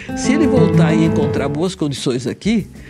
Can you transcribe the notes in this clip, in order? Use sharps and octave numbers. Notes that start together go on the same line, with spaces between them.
C4
A3
G2
E3
E3
A3
G#2
G#2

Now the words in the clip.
Se ele voltar e encontrar boas condições aqui,